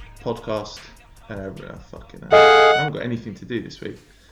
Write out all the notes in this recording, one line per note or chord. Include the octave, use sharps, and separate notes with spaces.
G#4 A4 D#5 F5 F#5